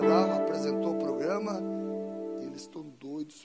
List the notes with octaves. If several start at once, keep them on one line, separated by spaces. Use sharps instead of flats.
G3 D4 E4 A4 E5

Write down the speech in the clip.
lá, apresentou o programa. Eles estão doidos